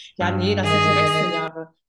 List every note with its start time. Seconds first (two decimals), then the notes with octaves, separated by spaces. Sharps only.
0.20 G2
0.64 D#3 G#4 D#5